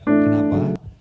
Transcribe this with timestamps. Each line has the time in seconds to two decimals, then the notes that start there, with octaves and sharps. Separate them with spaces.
0.07 A2 E3 A3 D4
0.52 C#3 F#3 A3